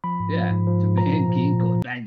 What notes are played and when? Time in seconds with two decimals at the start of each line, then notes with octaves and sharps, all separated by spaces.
0.04 F3 B5
0.20 G#2
0.35 F3
0.51 G#2
0.67 F3
0.82 G#2
0.98 F3 A#5
1.13 A#2
1.29 F3
1.44 A#2
1.60 F3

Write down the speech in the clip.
yeah, to Van Ginkel. Van